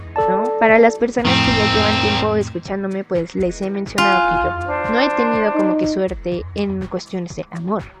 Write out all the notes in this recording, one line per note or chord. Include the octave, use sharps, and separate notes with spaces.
A4 D5 A5
F2 A2 D#3 C4
F4 G#5 F#6
D4 C5
D#4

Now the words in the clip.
¿no? Para las personas que ya llevan tiempo escuchándome, pues les he mencionado que yo no he tenido como que suerte en cuestiones de amor,